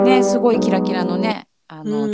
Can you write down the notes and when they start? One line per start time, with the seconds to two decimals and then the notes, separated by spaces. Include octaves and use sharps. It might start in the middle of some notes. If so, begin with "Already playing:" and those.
Already playing: G3 G#3 B3 D#4
0.53 F#3 G#3 B3 D#4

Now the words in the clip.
ねすごいキラキラのねあの、うん。